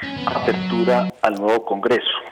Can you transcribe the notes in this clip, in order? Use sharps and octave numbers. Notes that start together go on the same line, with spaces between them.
C#4
B3
B3
F#3